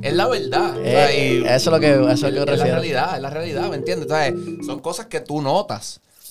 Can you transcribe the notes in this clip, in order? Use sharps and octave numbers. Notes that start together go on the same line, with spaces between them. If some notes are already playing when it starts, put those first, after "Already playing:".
Already playing: A#2 G3
F4
G4
F4
C3 G3 A4
A#4
A4
F4
E4
A#2 G3 E4
E4
D4
D4
E4
G4
A4
A2 F3 A#4
A2 E3 G3
F4
G4
A4
A#4
G4
A2 E3 G3 F4
E4
D4